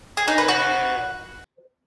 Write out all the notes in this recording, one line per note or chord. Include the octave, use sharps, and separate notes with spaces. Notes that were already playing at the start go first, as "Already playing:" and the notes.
G#4
D#4
B4
F#4